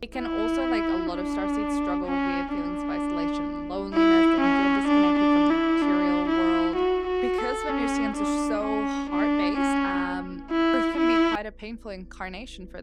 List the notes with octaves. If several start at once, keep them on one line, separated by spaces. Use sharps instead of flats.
E4
D4
C#4
D4
E4
C#4
D4
D4
E4
D4
E4
F#4
F#4
A4
C#4
D4
C#4
D4
C#4
E4
E4